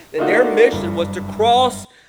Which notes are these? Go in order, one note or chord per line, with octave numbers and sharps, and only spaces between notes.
A3 A#3 D4 D#4 F4 F#4
F#1 G2